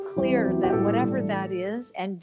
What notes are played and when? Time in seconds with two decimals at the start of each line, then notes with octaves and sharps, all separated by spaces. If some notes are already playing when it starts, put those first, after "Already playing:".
Already playing: G4
0.16 E3 G3 C4 E4
0.45 F#3 B3 E4
0.63 G4
0.73 A2 G3 B3 E4 A4
1.01 A2 E3 G3 D4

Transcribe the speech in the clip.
clear that whatever that is, and